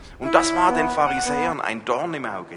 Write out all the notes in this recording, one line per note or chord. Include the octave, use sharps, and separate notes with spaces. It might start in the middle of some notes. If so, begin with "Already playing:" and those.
E4
B3
F#5
B3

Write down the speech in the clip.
Und das war den Pharisäern ein Dorn im Auge.